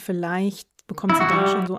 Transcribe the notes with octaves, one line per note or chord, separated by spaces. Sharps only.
E4
F#4
G3